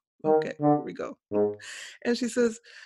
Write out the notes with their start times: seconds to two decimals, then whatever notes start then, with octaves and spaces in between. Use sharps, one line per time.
0.24 D#3
0.60 D3
1.32 G#2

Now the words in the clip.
okay here we go. And she says